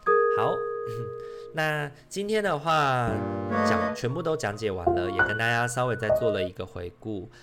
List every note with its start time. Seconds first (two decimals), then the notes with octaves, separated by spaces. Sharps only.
0.06 G#4 A#4 D#6 G#6
3.07 G2 A#2
3.51 D3 A3 A#3 B4 C#5 D#5
4.87 F4
5.19 F#6
6.09 D#5